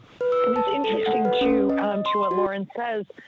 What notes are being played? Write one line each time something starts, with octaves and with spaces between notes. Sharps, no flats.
B4
E6
A5
A4
F#5
B4
C#4
D#5
C6
F#4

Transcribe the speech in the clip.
Mm-hmm. And it's interesting yeah. too, um, to what Lauren says,